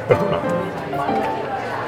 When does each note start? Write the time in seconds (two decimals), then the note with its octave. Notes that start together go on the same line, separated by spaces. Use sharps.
0.11 F2 D5
0.43 F3 C4 C5
0.76 D2
0.93 F5
1.08 C3 A3 G5
1.24 A5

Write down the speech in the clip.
Perdona.